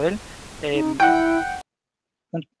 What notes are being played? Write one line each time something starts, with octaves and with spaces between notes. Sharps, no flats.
D#4
E4 F#5 G5